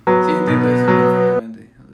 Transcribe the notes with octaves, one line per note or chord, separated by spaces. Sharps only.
F#3 B3
B2
F#3